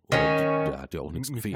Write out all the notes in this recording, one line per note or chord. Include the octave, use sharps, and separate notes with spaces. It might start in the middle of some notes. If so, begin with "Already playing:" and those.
D#3 C#4